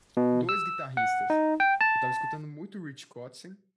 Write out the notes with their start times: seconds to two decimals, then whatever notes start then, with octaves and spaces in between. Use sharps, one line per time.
0.17 B2
0.49 E6
0.97 F#5
1.30 D#4
1.60 G5
1.81 A5